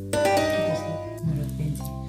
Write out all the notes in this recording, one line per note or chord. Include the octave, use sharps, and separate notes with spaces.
D4
G4
D#4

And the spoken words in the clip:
Gitu sih menurut